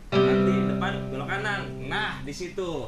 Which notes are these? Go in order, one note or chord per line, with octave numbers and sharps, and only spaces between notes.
C3 G3 B3 C4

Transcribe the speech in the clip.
Nanti depan belok kanan. Nah, di situ.